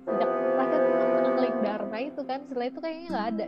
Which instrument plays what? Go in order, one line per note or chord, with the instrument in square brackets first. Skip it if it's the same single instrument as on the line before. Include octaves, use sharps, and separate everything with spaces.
[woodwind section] C3 E3 F3 B3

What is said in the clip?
Sejak terakhir tuh kan Angling Dharma itu kan setelah itu kayaknya nggak ada.